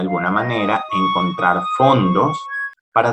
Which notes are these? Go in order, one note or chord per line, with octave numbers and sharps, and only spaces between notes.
F5
D#5
D#6
C#6
D#6
C5
C#6
G#6